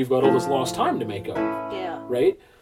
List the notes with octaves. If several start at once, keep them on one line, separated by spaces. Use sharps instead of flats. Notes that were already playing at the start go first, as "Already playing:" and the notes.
A2 F3
A2 C#4 E4 B4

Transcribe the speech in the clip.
you've got all this lost time to make up Yeah. right?